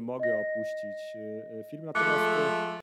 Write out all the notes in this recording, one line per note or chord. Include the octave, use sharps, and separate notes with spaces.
D#5 A#6
F3 G#3 A3 D6 F#6 C#7